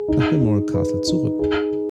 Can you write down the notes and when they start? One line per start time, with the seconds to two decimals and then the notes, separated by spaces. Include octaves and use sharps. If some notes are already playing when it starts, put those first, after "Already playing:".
Already playing: G#4
0.08 D#4
0.41 D#4
0.74 B4
1.07 D#4
1.39 G#4